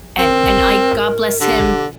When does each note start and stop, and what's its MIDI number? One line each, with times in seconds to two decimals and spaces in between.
0.19 0.92 60
0.19 1.40 70
1.41 1.86 50
1.41 1.83 67